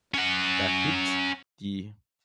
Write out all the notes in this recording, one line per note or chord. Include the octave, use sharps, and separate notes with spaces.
C#4 F#5